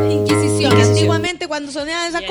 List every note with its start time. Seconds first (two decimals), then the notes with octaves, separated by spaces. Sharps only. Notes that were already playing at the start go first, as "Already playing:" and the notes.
Already playing: G#2
0.29 G#2
0.71 G#2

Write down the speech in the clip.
Inquisición. Inquisición. Antiguamente cuando soñaban esas Yes.